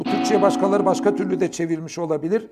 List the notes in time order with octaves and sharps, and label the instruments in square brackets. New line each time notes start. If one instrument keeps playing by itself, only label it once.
[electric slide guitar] B3 C#4 E4 B4 F#5